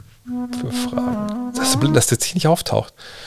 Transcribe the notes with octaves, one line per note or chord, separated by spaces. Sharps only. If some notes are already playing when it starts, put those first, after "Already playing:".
B3
B3
B3
B3
G#3
B3
B3
C4
D#4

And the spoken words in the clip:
für Fragen? Das ist blind, dass das jetzt nicht auftaucht.